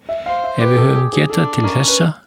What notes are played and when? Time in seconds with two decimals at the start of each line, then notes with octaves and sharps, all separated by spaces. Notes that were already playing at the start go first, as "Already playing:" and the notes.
0.09 E5
0.26 C5 F5
0.44 E5
0.60 G4 B4
0.73 G#4
0.78 A4
0.96 G#4
1.13 G#4
1.30 D4 A4
1.64 C#4 A#4
1.88 B4